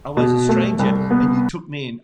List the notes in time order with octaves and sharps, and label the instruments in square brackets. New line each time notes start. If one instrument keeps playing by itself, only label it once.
[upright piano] B2
A3
C2
B3